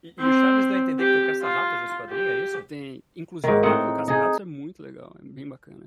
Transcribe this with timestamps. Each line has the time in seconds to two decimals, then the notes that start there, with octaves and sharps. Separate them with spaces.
0.19 C4
0.99 G4
1.42 F4
2.10 G4
3.44 G#2 D#3
3.63 A2 C4 D#4 F#5
4.08 D#4 G#4